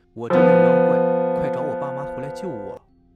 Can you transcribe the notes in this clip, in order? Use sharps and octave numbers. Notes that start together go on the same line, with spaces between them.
F3 B3